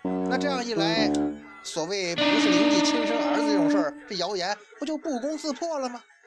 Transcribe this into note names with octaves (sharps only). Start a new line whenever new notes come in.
F#2
E3
D2
D4 D#4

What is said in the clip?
那这样一来，所谓不是灵帝亲生儿子这种事儿，这谣言不就不攻自破了吗？